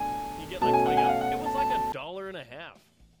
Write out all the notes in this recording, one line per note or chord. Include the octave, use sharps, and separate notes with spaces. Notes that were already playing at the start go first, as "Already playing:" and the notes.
Already playing: B2 A3 D4 G#5
B2 A3 C#4 A5
G#5
F#5
G#5
F#5
F5
F#5
A5
A5
A5